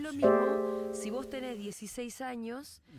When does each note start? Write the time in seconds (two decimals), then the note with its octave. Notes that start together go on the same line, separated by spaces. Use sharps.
0.23 A3 G4 G#4 C5 D5 E5